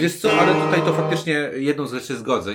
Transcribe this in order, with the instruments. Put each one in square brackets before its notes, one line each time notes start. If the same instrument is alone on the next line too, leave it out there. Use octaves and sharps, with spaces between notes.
[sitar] G2 G#3 [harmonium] D#3